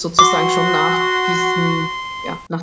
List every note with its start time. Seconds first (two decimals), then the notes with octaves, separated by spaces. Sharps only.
0.19 F#4 C6 D6